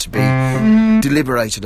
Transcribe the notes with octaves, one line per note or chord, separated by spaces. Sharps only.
C3
A3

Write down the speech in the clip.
to be deliberated